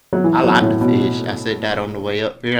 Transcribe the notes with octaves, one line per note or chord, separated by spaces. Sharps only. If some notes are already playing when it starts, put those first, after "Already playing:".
F#3
E3
F#3
A2
B2